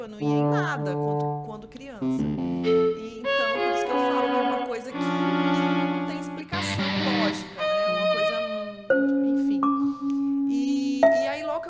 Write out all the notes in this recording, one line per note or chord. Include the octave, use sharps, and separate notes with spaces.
D3
D3
C3
D2
F2
A4
C#5
F4 G#4
B3 C#4
F3 C#4 D4
G2
G2
G3 D#4
D#5
C#4 C5
D6
C#4
E5